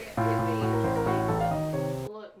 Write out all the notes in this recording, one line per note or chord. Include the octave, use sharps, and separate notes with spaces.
A2 F4
A2
A2 F#4
A#4
A1 C5
A#4
A2 F#4
F#4
A1 A4
F5
D#3 D#5
C3 C#5